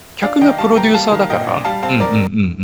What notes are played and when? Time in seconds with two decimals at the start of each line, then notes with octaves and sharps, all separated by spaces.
0.23 D4 D5 F5
0.41 D#3 D#5 G5
0.58 G3 F5 A5
0.76 A#3 G5 A#5
0.94 G3 F5 A5
1.12 D#3
1.30 A#2 D#5 G5
1.47 D4
1.65 G3 F5 A5
1.83 C4 F5 A5
2.00 D#3 A#4 D5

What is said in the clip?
客がプロデューサーだから、うん、うん、うんうん。